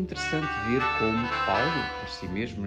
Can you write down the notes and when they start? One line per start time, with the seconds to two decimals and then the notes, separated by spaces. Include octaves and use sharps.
0.16 F#4
0.42 G4
0.79 D4 F#4 A4
1.16 C4
1.23 B3
1.31 E3 A3 C4
1.53 E3 G3 B3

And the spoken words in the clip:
interessante ver como Paulo, por si mesmo,